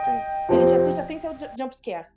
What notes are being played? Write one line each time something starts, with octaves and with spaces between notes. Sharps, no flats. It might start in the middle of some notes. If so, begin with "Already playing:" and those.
Already playing: D#5 G5
F2 C3 F3 C4